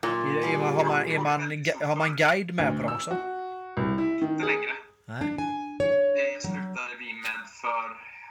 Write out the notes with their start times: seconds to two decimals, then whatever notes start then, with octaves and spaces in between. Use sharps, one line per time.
0.03 A#2 F#3
0.42 G3 G#4 A4
2.59 D2
2.88 E6
3.11 F#4
3.77 C2
3.98 E4
4.21 D#3
4.43 G#4
5.21 D4
5.38 G#5
5.80 C#5
6.44 F#3